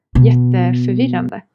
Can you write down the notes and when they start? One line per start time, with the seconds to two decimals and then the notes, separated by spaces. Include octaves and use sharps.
0.15 B2